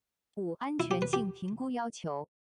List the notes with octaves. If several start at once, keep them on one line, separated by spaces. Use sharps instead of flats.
E4
G4
B4
G4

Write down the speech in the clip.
五、安全性评估要求：